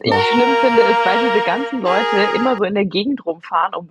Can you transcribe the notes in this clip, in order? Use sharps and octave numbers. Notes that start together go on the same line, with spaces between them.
F#4 A#4
A#3
G#4 A#4